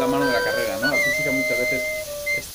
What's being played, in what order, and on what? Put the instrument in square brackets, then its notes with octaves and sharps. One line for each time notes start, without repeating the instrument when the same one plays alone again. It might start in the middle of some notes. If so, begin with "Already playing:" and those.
Already playing: [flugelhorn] B4
[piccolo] G6
[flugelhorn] C#5
[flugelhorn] D5 [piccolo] F#6
[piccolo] C7
B6
[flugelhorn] D#5 [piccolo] C7
[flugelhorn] D5
[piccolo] C7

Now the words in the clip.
la mano de la carrera, ¿no? La física muchas veces es-